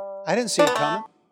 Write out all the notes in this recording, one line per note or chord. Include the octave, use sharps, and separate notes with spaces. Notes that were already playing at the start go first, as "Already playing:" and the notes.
Already playing: G3
D4
B3
A3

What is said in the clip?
I didn't see it coming.